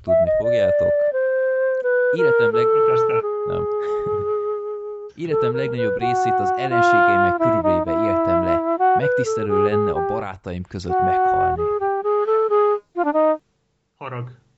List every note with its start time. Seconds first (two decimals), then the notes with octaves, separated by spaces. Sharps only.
0.08 E5
0.26 D#5
0.43 D5
1.13 C5
1.83 B4
2.17 A#4
2.52 A4
3.22 G#4
5.30 A4
5.53 A#4
5.77 B4
6.00 F#4
6.70 F4
7.39 E4
7.63 D#4
7.86 E4
8.79 F#4
9.01 B4
9.25 A4
9.48 G#4
9.71 G#4
9.94 G4
10.87 F#4
11.57 G#4
11.80 G4
12.03 G#4
12.26 A4
12.50 G#4
12.96 F4
13.05 D4
13.13 D#4